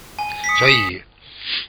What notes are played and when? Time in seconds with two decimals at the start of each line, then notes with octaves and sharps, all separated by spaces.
0.19 G#5
0.44 B6
0.49 D#6 C#7
0.70 E7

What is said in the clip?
所以